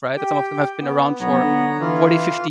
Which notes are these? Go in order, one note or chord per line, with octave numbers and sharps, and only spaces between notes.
G4 G5
B3
B1 B3 C#5 A#5
D3
E3 F4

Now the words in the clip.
right? Some of them have been around for 40, 50